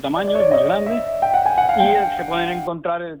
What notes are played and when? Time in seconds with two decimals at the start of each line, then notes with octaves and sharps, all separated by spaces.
0.16 D5
0.27 D5
0.35 C#5
0.40 D5
0.51 D#5
0.86 E5
1.22 G5
1.34 F#5
1.46 G#5
1.58 F#5
1.69 F5
1.80 G5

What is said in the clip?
tamaño, es más grande. Y se pueden encontrar